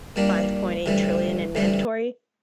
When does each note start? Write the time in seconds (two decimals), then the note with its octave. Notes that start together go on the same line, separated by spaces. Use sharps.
0.16 A#2 G3 A#3 D4
0.86 D2 C3 E3 G3
1.55 D2 C3 E3 G3